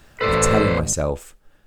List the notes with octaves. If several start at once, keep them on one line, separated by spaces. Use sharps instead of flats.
A1 A4 B4 C5 D5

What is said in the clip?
of telling myself,